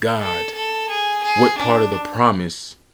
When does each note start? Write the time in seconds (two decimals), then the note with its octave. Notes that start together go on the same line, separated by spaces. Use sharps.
0.21 A4
0.55 A4
0.90 G#4
1.24 G#4
1.59 D4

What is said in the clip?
God, what part of the promise